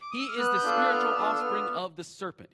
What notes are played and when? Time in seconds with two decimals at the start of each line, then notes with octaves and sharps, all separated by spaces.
0.02 D6
0.11 D#6
0.19 E6
0.28 F6
0.38 B3 F#6
0.55 G6
0.63 D4 F4 A4
0.72 F#6
0.89 B3 F6
1.14 D4 F4 A4 E6
1.40 B3 F6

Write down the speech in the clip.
He is the spiritual offspring of the serpent.